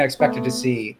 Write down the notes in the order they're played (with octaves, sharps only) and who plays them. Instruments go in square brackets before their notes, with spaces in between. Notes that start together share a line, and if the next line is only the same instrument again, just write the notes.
[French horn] A3 [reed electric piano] B3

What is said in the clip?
I expected to see